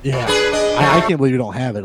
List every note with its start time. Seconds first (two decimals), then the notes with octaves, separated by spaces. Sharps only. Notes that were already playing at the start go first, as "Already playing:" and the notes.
0.13 A#2
0.26 D4 G#4 B4
0.52 D4 D#5
0.80 F3 A3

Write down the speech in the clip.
Yeah. I, I can't believe you don't have it.